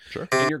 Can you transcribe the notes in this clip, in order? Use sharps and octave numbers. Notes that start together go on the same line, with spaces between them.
C3